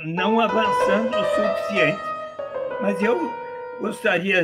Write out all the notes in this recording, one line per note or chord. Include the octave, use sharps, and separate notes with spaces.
A4
B4
B4
C5
D#5
D5
D#5
E5
D#5
C#5
C5
B4
A#4